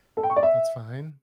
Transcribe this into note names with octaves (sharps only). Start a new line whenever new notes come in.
A4
G5
C#6
D5
E5